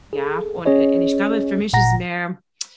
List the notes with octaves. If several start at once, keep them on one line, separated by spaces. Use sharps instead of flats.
G#4 A4
C#4 G#4 C#5 D#5
G1 A#2 F#5 A#5 A#6